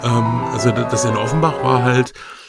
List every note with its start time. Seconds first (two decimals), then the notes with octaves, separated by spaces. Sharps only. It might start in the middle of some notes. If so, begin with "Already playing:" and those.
Already playing: C2
0.09 B5
0.15 E3
0.26 A#5
0.37 C3
0.42 A5
0.58 F#3 E5
0.76 D#5
0.81 B2
0.92 C#5
1.03 C#2
1.09 C5
1.25 C#2 G#4
1.42 G#4
1.48 F#3
1.58 G4
1.70 B2
1.75 F#4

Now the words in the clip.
Ähm, also das in Offenbach war halt